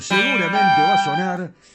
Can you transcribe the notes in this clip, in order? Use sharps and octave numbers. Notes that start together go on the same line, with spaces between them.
G3
G5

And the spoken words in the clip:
Seguramente va a sonar